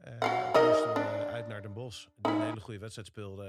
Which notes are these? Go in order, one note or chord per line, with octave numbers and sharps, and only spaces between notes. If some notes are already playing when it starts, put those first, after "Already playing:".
F#4 F5 F#5
D#4 A#4 D#5
D4
D#4 E4